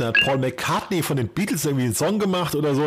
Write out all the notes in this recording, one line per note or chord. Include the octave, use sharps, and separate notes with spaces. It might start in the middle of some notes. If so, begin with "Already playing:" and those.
G#6 E7 F7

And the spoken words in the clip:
Da hat Paul McCartney von den Beatles irgendwie einen Song gemacht oder so.